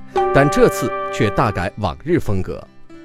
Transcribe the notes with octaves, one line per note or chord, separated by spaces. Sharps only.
F#4 G4 D5 G5